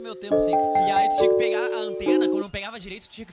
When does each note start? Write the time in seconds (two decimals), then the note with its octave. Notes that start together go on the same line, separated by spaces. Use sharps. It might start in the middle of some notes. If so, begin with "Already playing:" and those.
Already playing: F#4 C5
0.31 D4 A4 C5 D#5
0.53 G5
0.75 G5
0.96 G5
1.18 F#4 A4 D5
2.06 D#4 F#4 C5